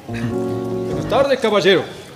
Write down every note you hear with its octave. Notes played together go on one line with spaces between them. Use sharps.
A#2
F#3 C#4 F#4
A#2
F#3 C#4 F#4
G#1